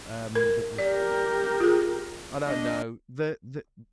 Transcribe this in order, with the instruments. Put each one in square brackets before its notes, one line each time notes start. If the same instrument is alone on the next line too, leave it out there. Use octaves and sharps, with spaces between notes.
[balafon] A#4
[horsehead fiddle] G4 A#4 [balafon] D5
[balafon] F4 G#4
[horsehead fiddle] D4 D#5